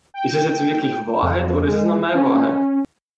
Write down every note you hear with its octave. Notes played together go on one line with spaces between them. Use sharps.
G5
F2
G#3
C#4